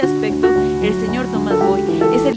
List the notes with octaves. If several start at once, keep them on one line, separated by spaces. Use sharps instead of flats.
D3 F#4
D2
F#4
D2
F#3
D2
D3
A4
C#2 G4
E3
A4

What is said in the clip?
aspecto el señor Tomás Boy es el